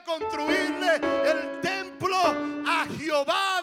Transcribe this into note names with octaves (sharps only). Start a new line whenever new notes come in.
A4
D4 D#4
C#4 E4
D4 D6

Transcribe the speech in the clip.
construirle el templo a Jehová